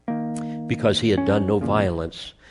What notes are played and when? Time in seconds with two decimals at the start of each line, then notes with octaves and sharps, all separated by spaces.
0.08 D#3 A#3
1.18 F2 C#4
1.61 E2 A#2 C#3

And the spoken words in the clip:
because he had done no violence,